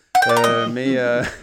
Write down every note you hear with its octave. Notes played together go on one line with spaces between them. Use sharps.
F#5
G5
D5
A#5
D#5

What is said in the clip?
Euh, mais